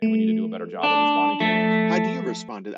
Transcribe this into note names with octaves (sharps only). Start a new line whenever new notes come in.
A3
D4
F3 A3 B6